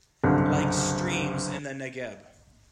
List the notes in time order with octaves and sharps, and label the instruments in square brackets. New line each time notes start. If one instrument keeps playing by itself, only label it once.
[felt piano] F#1 C2 G2 D3